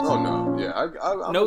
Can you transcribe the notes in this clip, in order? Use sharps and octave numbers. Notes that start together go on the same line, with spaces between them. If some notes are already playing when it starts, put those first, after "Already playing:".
Already playing: C#4 A5
A#2
F3
C#4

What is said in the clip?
Oh no, yeah, I I, I No.